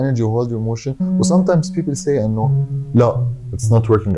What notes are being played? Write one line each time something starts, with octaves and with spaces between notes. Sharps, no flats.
F#3
C#3
B2
A2